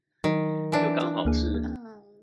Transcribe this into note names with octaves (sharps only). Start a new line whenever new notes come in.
D#3 F#3
E3 D4
D2 A#3 G#4
A#3